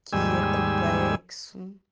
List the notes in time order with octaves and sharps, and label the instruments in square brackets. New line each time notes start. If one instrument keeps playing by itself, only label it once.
[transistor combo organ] D#2 G#2 G3 G#5 E6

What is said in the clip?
que é complexo,